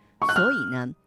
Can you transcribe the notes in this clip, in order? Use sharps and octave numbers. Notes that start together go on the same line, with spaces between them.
C#6
F#6
F6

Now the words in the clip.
所以呢。